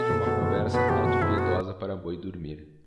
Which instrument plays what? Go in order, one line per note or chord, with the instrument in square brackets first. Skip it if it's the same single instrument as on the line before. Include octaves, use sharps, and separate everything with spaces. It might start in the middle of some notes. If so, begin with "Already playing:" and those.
Already playing: [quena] A4
[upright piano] F#1
B2
F#1
F#1
[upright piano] B2 [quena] B4
[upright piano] F#1 [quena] G4
[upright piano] F#1 [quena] F#4
[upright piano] F#1 [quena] E4
[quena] F#4